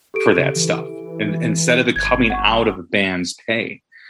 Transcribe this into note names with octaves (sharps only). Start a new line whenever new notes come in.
G4 A4 D7
C#3
E3
G1 G#6
F#5 C#6